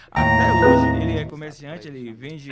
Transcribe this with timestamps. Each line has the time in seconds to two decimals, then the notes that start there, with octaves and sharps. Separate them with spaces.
0.17 D#2 A2 G5 A#5
0.62 C4 G#4 B4